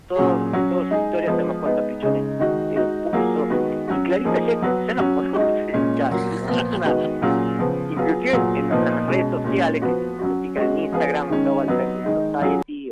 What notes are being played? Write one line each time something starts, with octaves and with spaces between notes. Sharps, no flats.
A#2 F#3 C#4 G#4
F#3 C#4 F#4
G#3 D#4 G#4
F3 G#3 B3
G#3 B3 D#4
C#3 G#3 D#4
D#3 G#3 D#4 F#4
G#3 D#4 F#4
F#3 A#3 F4 G#4
D#3 G#3 B3 F#4
F#3 C#4 F#4
F3 A#3 D#4 G#4
F#3 B3 F#4
F#3 C#4 F#4
G#3 D#4 F#4
A#2 G#3 C#4
A#2 F#3 A#3
A#2 F3 B3
D#3 G#3 B3 F#4
A#2 F#3 C#4 F4 G#4
C#3 F3 B3
F#3 B3 F4 G#4
A#2 F#3 B3 F4 G#4
A#2 F3 B3 D#4
B2 G#3 C#4
A#2 G#3 C#4
F3 B3 F#4
F#3 C#4 F#4
G#3 C#4 F#4
F3 B3 F4 G#4
D#3 G#3 C#4
F#3 B3 D#4
D#3 G#3 D#4
F#3 C#4 F4 G#4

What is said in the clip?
todo, toda su historia, sabemos cuántos pichones eh, puso, y Clarita ya, ya nos conoce casi, es una... Inclusive en nuestras redes sociales, que si se fijan en Instagram, Global Penguin Society,